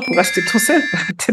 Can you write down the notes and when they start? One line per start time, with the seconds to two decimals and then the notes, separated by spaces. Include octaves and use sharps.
0.02 D7
0.13 C7
0.24 G#6
0.35 A6
0.46 F7